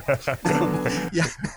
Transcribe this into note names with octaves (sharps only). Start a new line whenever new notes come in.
D3 F#3 B3 D4 A5
G#5